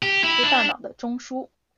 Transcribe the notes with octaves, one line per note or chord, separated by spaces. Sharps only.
G4
E4
D4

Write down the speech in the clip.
是大脑的中枢，